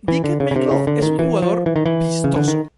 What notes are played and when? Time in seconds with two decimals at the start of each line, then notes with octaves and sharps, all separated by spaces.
0.08 E3
0.24 D3
0.40 C#3
0.51 C#3
0.56 C3
0.71 C#3
0.87 D3
1.02 D#3
1.19 E3
1.42 F3
1.66 E3
1.76 D#3
1.86 E3
2.24 C#3
2.36 D3
2.48 D#3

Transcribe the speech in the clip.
Dickett Metcalf es un jugador vistoso.